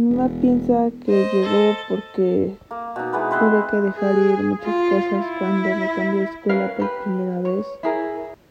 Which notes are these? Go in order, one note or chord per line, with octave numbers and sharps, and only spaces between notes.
E1
C5 D#5
A4
A#3
B2 D#4
E3 G#3 B3 B4
C4 B4 C5 D#5
G#4
F4
E4
C#4 A#4 B4 F5
G4 B4
C#5
E4 G#4 A#4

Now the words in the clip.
mamá piensa que llegó porque tuve que dejar ir muchas cosas cuando me cambié de escuela por primera vez.